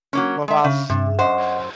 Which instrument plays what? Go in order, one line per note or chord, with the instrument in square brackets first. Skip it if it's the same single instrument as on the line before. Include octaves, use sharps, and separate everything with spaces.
[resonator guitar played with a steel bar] F#3 A#3 C#4
G#3 E5
C#3
[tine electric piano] G2 [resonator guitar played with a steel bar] C3
[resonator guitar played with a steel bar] F#2 C5 [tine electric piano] D#5 F#5